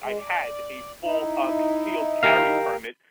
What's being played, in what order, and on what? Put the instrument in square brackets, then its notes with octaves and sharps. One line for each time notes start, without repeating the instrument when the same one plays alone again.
[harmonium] G#3
D5
D#4 E4
[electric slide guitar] G4 A#4 F5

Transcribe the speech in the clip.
I had a full uh, concealed carry permit.